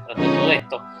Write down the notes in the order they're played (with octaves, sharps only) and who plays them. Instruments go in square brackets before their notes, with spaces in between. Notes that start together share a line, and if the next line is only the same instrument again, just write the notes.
[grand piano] D3 F3 G#3 B3 [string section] C#4 D#4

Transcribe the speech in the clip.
trató todo esto.